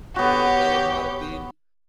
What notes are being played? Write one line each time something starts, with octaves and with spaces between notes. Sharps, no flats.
B3 F#4 G4 C#5